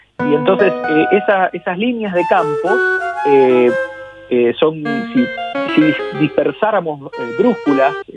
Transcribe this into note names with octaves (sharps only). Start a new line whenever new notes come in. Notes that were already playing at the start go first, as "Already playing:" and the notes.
B3
D#5
F#5
A5
A4
F#4
F5
G#5
E4
C5
A#3
C5
F5
C#4
E4
C5
G#4
G4
A#4
G4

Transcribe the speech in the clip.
Y entonces eh, esas líneas de campo eh, eh, son, si, si dispersáramos brújulas